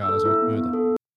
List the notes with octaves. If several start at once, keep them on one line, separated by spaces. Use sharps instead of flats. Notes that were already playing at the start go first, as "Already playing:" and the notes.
Already playing: E6
A4
E4
B3
B3
A4